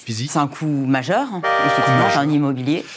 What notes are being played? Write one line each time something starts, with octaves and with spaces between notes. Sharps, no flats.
G4 A#4 D5 D#5 F5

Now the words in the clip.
physique? C'est un coût majeur, effectivement, coût un immobilier.